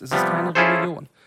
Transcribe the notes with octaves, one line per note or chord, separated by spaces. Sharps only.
C3 F3 G3 B3
C#4 E4 F4 G#4 A4 C5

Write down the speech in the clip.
Es ist keine Rebellion.